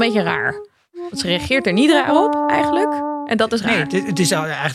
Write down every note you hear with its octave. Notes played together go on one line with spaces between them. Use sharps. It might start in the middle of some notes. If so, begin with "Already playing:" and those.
Already playing: G#4
F4
C#4
C#4
D4
F4
G#4
F4
D4
B3
C#4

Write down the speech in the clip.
beetje raar. Want ze reageert er niet raar op, eigenlijk. En dat is raar. Nee, het, het is eigenlijk